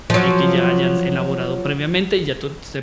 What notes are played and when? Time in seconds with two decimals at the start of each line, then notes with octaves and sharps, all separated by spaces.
0.10 F3 F#3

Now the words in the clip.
eh, que ya hayan elaborado previamente y ya se